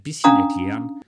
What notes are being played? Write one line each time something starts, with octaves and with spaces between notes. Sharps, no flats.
C#4 D4 F5 A#5 D#6